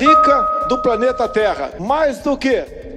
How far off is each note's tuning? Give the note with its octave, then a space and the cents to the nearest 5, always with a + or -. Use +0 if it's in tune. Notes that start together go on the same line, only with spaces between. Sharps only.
D#5 -15 D#6 +20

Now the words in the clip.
rica do planeta Terra, mais do que